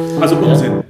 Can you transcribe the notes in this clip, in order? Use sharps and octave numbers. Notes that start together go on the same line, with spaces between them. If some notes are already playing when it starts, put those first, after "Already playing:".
Already playing: E3
D3
E3
G3